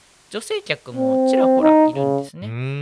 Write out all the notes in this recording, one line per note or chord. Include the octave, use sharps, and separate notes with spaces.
C4
D#4
C#3